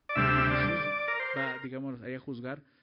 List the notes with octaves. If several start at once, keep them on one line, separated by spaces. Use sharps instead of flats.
D5
D2 C3 G3 E5
D5
A#4
C5
A#4